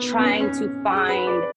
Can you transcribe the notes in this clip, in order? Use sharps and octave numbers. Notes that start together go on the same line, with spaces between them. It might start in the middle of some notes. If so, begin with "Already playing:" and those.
Already playing: B3
B3
C#4
C#4
G#4
B4
D5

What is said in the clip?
trying to find